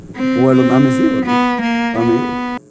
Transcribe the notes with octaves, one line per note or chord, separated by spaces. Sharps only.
C4
C4
B3
A#3
B3